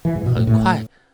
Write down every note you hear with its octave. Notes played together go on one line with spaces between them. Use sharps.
E3
G#2
B2
A2
A2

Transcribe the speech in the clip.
很快